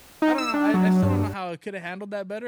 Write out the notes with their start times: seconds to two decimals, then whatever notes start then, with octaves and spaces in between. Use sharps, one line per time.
0.22 D#4
0.38 E6
0.54 D4
0.74 F#3
1.03 G2